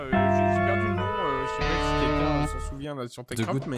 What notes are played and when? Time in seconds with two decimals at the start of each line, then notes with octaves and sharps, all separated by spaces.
0.13 G2 G3 E4 F4 G4 E5 A#5
0.55 C#5 F5 C#6
0.98 A4 B4 D#5
1.61 D1 D3